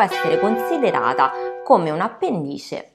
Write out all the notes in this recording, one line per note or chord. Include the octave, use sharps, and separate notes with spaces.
F#4 B4 G5